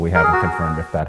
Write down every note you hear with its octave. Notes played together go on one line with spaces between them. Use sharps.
A#4
G#4
F#4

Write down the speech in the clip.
We haven't confirmed if that